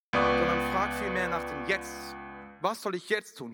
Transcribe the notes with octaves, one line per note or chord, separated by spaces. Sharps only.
C#2 B3 B4 D5 C#6 D#6